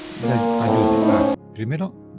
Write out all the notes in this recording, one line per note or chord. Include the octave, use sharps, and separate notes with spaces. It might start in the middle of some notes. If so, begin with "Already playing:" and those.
A#2 A#3
A2 C4
D#4
C#4